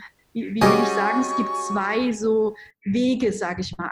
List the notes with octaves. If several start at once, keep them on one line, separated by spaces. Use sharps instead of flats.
G3 G#3 C#4 F#4 D#5 G#5 C#6 D6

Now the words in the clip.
wie, wie will ich sagen, es gibt zwei so Wege, sage ich mal.